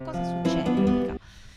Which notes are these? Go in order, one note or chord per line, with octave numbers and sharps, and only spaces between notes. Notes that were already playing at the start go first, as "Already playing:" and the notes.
Already playing: C3
F3
E3 C4 E4
B3 D4
G3
B3